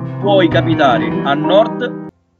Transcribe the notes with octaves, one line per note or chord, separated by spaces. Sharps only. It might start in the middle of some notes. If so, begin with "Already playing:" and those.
Already playing: C3 E3
B3 D#4
B2 E3
D#3
D#4
E3 B3
F#3
E3 G3
D#4 G4
G3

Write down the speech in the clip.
puoi capitare a nord